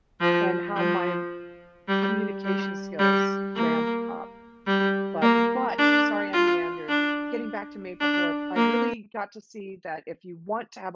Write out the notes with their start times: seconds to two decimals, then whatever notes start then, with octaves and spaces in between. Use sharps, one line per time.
0.21 F3
0.76 F3
1.89 G3
2.44 G3
2.99 G3
3.55 A#3
4.66 G3
5.22 A#3
5.78 D4
6.33 F4
6.89 D4
8.00 D4
8.56 A#3